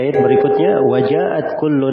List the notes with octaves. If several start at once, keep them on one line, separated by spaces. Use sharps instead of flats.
G#4 G5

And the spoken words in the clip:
ayat berikutnya wajaat kullu